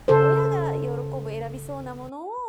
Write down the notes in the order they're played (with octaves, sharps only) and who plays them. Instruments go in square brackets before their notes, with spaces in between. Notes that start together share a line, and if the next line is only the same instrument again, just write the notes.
[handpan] C#3 A4 C5